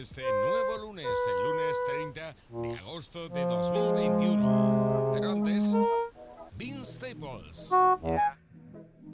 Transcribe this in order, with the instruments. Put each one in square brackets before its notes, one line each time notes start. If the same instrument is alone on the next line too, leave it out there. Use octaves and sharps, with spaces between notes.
[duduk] C5
B4
A#2
F3
[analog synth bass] G#3
[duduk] C3
A#4
[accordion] F#4
E2
G#5